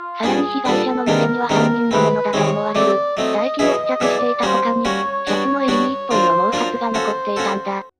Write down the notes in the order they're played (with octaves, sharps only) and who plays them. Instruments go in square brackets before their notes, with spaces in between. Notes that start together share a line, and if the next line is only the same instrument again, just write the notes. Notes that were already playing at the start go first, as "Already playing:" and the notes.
Already playing: [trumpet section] F4
[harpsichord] A#2 G3 B3 D4 [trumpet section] G#4
[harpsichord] A#2 G3 B3 D4 [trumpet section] A4
[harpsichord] C3 D#3 G#3 B3 D4 [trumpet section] A#4
[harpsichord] C3 D#3 G#3 B3 D4 [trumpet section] A#4
[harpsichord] C3 D#3 G#3 C4 [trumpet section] B4
[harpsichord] C3 D#3 G#3 C4 [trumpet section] C#5
[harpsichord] F#3 A3 C4 [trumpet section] D5
[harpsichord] F#3 A3 C4 [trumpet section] D#5
[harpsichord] B2 F#3 B3 E4 G#4 [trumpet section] D#5
[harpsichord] B2 F#3 B3 E4 G#4 [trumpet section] D5
[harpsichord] G3 A#3 C#4 F#4 [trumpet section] C5
[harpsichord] G3 A#3 C#4 F#4 [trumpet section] C#5
[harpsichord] G3 B3 D4 F#4
[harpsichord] G3 B3 D4 F#4 [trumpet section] C#5
[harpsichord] F#3 A#3 D4 F4 A#4 [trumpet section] C5
[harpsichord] F#3 A#3 D4 F4 A#4 [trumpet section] C5
[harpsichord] A#3 C#4 F#4 A4
A#3 C#4 F#4 A4